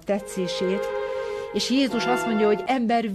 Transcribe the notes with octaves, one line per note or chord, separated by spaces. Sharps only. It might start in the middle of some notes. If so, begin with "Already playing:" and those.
G#4 A#4 C5
E3 F#4 F5 A5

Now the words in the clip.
tetszését, és Jézus azt mondja, hogy ember,